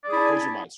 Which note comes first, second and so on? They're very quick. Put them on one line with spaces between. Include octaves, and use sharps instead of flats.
D5 G#4 E4 D4 G#5